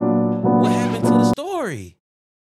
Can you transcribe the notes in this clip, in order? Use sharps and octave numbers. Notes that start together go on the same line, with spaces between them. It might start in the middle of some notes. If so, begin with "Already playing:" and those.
Already playing: A#2 F#3 B3 D4
A#2 F#3 B3 D4
A#2 F#3 B3 D4